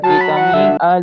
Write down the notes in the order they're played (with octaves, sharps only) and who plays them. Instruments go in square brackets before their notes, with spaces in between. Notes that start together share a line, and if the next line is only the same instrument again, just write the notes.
[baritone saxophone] F#3 [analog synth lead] A5
[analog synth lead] B5
F#5
[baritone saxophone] D3 [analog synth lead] E5